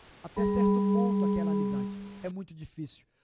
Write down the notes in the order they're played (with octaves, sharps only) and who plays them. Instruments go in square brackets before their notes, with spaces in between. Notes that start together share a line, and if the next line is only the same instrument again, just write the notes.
[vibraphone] G3 G#4 B5